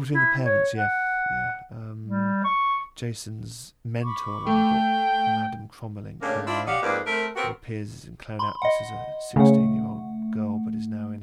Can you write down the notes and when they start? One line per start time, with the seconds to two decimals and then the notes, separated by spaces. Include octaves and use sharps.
0.14 E4
0.44 C#5
0.75 F#5
2.04 G3
2.44 C#6
4.02 B5 C#6 D6
4.47 A3 G5
4.74 G6
6.22 A2 C#3 A#3 C#4 D4
6.47 D4 E4 F4
6.67 F#4 G4 D5 D#5 F5
6.83 F2 G#2 A#3 B4 D5
7.07 A3 C4 A#4
7.36 B3 C4 F#4 G4 A#4
8.39 B5 C6
8.62 D#5 F#5
9.36 C#3 A3 F#5